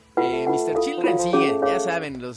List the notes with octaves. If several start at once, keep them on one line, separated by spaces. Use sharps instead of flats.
A3 F4 B4 F#5
A3
F4 B4 F#5
F4 A4 F5
F3
F#3 F4 A4 F5
F3
F#3 C#4 G#4 C#5 F5
A3
C#4 G#4 C#5 F5